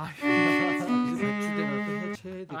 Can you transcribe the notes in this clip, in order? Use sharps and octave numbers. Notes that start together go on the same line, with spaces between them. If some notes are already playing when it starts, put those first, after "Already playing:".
D4 F#4
B3
G#3